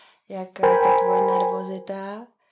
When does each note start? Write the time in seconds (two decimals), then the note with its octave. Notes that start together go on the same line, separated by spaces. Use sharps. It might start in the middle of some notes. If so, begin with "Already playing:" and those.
0.63 A#4 C5 G5 G#5 B5